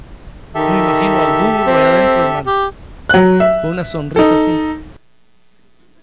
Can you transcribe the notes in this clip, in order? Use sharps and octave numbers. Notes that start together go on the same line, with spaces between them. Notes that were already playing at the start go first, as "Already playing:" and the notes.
D#3 G4 A4 E5
C4
G4
F#3 F#6
E5
D#4 A4